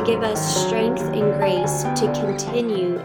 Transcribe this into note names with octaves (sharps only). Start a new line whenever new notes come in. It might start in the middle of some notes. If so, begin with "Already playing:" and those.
Already playing: G#2 F#3
G#2
D#3
F#3
D#2
D#2
D3
G3 A5
G#5
D2
B3 G5
D3
G3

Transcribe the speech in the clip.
give us strength and grace to continue